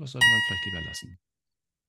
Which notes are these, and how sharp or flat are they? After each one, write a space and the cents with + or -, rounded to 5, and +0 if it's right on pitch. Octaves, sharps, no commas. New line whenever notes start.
A#5 +40